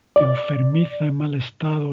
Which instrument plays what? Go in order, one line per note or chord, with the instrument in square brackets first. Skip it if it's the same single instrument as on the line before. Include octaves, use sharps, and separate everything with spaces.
[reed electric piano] D5